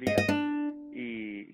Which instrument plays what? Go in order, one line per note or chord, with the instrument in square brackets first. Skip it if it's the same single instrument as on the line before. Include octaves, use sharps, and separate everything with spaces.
[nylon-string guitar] D#5
D#5
D4